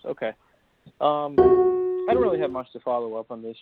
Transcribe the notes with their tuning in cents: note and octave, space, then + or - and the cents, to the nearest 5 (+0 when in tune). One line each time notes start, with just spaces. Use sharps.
F#4 -15
F#4 -15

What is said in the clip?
Okay. Um, I don't really have much to follow up on this.